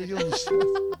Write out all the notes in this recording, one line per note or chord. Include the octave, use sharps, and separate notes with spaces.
B4
G4